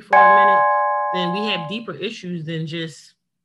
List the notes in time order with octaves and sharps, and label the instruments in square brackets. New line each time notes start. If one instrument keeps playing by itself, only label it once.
[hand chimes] D5 F#5 G#5 C6 G#6 C#7